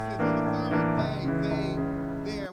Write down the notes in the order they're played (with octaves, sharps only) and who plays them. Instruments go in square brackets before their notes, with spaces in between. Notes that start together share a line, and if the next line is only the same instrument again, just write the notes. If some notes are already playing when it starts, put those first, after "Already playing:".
Already playing: [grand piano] A2
E3 A#3 D4
A2
E3 A#3 D4
C#2
C#3 E3
C#2
C#3 E3